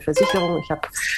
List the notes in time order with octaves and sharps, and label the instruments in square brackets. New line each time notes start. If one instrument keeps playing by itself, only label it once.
[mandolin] C5
C6
G#5
C6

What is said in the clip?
Versicherung. Ich habe